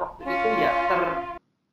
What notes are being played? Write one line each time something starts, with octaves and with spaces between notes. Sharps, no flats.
C#4 F4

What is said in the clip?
waktu itu ya ter